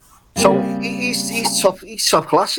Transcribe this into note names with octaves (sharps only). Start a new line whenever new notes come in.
C#3 G3 A#3 C4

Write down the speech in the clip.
So yeah. he's he's top he's top class.